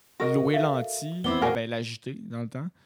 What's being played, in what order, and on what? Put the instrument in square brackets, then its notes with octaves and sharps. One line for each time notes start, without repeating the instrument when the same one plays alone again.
[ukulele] F#4 A#4 D#5
[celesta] A4 E5 F5
[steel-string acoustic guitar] B3 C4 E4 [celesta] D6 G7
[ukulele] F#4 A#4 G#5 [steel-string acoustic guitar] F5 [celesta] F#5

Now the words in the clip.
louer l'anti, euh, ben, l'agiter dans le temps,